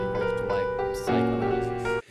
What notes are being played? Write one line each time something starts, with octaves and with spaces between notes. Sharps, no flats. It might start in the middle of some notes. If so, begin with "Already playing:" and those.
Already playing: A#2 F#3 G4 B4
B4
A#4
B4
G4
A#2 A#3 C#4 F#4
G4
F#4
A#4